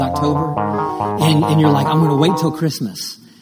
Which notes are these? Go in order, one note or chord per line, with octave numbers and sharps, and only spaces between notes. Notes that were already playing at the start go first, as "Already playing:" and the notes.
Already playing: F2
D3
B4
D3
G#2 A#4
D#3 G#4
F#4
G#2
G#4
G#2 A#4
G#2 A#4
G#2 B4
D#3 A#4
D#3 G#4
G#4
D#3
B4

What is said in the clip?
October and, and you're like, I'm going to wait till Christmas.